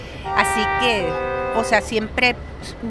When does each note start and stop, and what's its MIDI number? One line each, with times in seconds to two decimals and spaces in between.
0.25 0.91 67
0.25 0.98 77
0.25 0.98 81
0.25 0.98 82
0.99 1.70 59
0.99 1.83 67
0.99 1.83 72